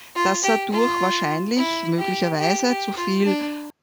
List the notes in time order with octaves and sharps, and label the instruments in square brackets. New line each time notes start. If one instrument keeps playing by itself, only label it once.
[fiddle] F4
G4
F4
E4
G4
G4
G4
F4
D4